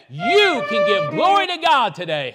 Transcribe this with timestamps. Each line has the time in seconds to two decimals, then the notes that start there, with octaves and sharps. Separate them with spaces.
0.21 F5
0.59 D5
1.12 D#4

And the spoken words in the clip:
You can give glory to God today.